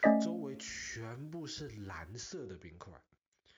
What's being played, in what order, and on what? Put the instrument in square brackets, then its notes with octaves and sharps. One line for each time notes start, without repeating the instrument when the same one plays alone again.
[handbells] A3 C#4 D5 D#5 B6